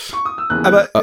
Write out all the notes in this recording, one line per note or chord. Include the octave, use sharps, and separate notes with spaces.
C#6
D#6
E6
D#2 C#3 E3 B3 F#6
F#6